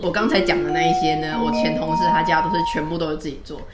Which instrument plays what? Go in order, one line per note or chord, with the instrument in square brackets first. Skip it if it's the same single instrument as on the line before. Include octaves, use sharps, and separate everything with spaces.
[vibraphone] F4
F#5
A#3
D#5
A#5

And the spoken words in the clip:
我刚才讲的那一些呢，我前同事他家都是全部都是自己做。